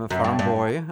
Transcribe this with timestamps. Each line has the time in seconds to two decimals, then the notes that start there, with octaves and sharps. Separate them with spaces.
0.11 F#2
0.24 G2
0.39 G2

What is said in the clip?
a farm boy.